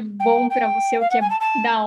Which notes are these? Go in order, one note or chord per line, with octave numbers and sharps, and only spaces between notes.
G5
G5
F5
F#5
G#5
A5
A5